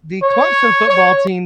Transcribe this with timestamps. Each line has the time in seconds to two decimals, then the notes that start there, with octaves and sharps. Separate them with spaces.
0.23 C#5
0.90 C#5